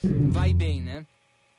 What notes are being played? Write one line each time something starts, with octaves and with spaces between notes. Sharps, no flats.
F#3
D3
B2
C3
F2